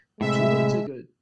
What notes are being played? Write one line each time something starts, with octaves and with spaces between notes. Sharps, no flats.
A2 C3 G#3 E5